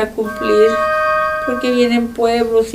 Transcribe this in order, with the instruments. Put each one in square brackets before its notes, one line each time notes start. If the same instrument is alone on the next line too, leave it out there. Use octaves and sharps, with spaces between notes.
[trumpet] D#5 [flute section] C#6 G6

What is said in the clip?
a cumplir, porque vienen pueblos